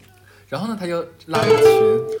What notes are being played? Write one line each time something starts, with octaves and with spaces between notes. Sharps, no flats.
A3
G#3
A4
D4
G4